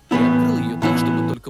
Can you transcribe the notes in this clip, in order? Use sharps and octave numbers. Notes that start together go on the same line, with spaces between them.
A2 E3 B3 E4
A2 E3 B3 E4